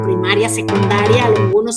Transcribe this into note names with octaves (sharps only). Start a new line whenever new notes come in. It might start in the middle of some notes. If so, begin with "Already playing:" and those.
Already playing: A2
G2
A2
G2
A2
G2
A2
G2
A2
A2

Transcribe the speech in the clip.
primaria, secundaria, algunos